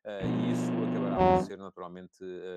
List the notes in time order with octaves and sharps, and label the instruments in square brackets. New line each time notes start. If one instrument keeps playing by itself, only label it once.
[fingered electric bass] B2 F3
[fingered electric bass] E2 G2 [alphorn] F#3